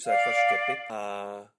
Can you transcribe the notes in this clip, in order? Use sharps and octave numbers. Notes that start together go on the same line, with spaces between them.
D5 F5